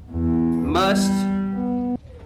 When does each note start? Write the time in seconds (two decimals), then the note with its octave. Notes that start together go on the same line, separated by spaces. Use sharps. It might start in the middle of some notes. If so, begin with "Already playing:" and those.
0.11 E2
0.85 G3
1.53 B3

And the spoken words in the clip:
must